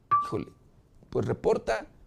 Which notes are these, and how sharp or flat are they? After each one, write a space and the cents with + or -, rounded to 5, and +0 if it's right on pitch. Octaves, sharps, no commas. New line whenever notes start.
D6 -15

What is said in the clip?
híjole, pues reporta,